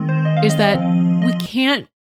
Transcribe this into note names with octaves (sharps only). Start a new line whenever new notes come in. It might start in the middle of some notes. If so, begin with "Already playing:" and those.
Already playing: D#3 G#3 C4
C5
D#5
F5
D#5
D#5
F3 C4
D#5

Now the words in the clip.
is that we can't